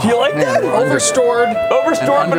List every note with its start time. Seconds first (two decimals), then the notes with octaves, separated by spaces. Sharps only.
0.06 F5
0.25 D5
0.43 C5
0.61 B4
0.81 C5
0.99 D5
1.17 E5
1.36 F5
1.54 E5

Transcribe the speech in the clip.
Do you oh, like man, that? Overstored. Overstored, but